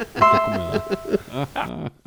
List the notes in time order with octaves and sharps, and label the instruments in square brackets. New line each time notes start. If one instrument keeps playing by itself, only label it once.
[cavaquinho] E5 C6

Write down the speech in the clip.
Oslo kommune.